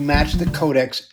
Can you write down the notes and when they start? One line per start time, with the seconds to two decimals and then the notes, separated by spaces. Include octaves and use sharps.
0.14 F3
0.20 D#3
0.33 F3
0.47 D3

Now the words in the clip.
match the codex